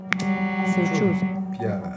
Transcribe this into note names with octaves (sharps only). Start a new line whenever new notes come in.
F#3 G3